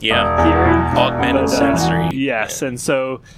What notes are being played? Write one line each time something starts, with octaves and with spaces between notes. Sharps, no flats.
E1
E2
F#4
B2 E4
E1 D4
C#3 B3
A3
E1
C#4
E3
F#4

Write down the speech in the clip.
Yeah, Hearing augmented but, uh, sensory. Yes, and so